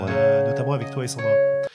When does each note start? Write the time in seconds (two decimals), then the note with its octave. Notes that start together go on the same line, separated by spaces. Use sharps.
0.07 C#3 F#3 C#5
0.81 D#5
1.18 C#5